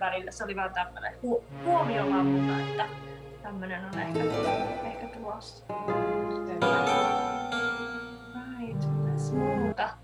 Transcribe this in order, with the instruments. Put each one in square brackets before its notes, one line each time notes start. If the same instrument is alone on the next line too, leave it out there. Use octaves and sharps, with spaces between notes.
[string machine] C#3
G#4
[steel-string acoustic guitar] E3
D#4 A4
B3 F4 D5
B4 D#5 E5 G5 A5
[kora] G#3
F4 G#4
[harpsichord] C#3 A#3 [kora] B3
[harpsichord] A4 G5
A#3
[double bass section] A#2 D3 G3
[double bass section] F2 F3 G#3 [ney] G#4